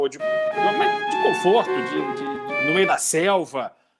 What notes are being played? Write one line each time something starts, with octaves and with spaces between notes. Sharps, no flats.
D#5
G#4 G#5
F#4 A5
F#4 C5
G#4
D5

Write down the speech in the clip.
ou de, mas de conforto, de, de, de, no meio da selva,